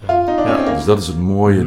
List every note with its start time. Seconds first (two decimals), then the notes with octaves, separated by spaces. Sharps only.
0.09 F4
0.28 D#4
0.38 D4
0.48 C#4
0.57 C4
0.67 A#3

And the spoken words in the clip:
eh, ja. Dus dat is het mooie, Mhm.